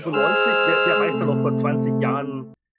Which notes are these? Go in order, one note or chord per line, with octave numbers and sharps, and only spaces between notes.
G#3 G#4 C5 E6 F6
C3 A3